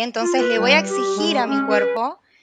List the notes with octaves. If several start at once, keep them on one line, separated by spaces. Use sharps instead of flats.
F4
B4
G3
G4
G#3
C#4
B4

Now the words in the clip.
Entonces le voy a exigir a mi cuerpo